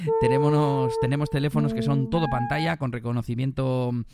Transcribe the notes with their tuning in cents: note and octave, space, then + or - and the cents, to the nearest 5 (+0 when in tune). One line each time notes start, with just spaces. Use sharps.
A4 +35
A3 +30
G#5 -25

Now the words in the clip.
tenemos, tenemos teléfonos que son todo pantalla, con reconocimiento